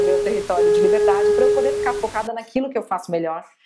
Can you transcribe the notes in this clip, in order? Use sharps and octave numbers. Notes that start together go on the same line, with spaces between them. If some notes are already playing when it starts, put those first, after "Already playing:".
Already playing: G#4
G#4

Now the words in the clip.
o meu território de liberdade, para eu poder ficar focada naquilo que eu faço melhor,